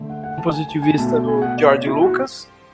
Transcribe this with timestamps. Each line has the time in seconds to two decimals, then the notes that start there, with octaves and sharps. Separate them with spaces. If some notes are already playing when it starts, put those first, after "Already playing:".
Already playing: D3 A3
0.10 F#5
0.24 F#5
0.38 A5
0.53 G#5
0.69 A5
0.82 G#5
0.97 B2 A3 A5
1.13 A5
1.28 G#5
1.42 F#5
1.58 D5
1.71 C#5
1.87 E4
2.01 F#4